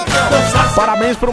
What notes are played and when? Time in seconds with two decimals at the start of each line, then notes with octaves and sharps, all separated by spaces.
0.13 F5
0.33 E5
0.53 D#5
0.73 D#5
0.93 E5